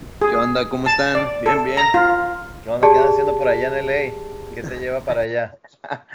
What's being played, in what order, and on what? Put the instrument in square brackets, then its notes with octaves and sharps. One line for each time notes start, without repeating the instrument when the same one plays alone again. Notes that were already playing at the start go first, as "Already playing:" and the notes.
[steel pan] G#4
A5
D5
A4
A#5
F4
[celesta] G4 G#4 D5 A5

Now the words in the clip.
¿Qué onda? ¿Cómo están? Bien, bien. ¿Qué onda? ¿Qué andan haciendo por allá en LA? ¿Qué te lleva para allá?